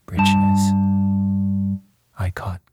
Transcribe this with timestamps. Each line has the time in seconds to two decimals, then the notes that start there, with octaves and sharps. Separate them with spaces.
0.17 G2 A5